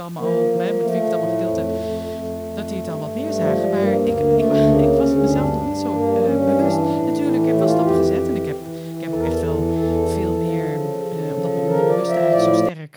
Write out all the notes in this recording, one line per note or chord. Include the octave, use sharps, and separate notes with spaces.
F3 A#3
F3
F3 A3
A2
F2
F2
F2
F2
G2
G2
F3 G3
G3
G2
A#3
D2 A#3
D2 A3
C#3 A#3
D2 C#4
G2 D4
G2
G2 A#3
G2 C#4
E3 D4
A2
E3
A3
E3
G4
F4
F2 G4
E3
E3
E3
E2 A4
A#4
A4
E3
E2 A4
E3
F3
C#3
C#3
F3
F3 A#4
D5
F3
E5
A2 D5